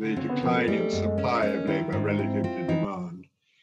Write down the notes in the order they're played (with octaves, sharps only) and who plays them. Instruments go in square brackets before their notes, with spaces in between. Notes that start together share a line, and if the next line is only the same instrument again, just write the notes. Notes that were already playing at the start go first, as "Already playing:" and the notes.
Already playing: [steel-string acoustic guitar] D3
[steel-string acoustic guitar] C#3 [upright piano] C4
[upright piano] B3
[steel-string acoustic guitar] F3 [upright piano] A#3
[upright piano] A3
[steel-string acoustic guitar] G3 [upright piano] G#3
[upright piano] A3
[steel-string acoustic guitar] F#2 [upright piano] G#3
[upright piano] G#3
[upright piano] A3 [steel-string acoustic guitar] C#4
[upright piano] A#3 [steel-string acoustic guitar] C#4
[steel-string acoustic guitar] D#3 [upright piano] E4
[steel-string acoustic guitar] G#2
[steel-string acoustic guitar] C4 [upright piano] E4
[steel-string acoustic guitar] C4 [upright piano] F4
[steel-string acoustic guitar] E3 [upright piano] D#4